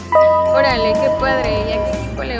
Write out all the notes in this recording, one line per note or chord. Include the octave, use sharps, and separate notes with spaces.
D#5 B5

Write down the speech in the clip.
Órale, qué padre. ¿Y a qué equipo le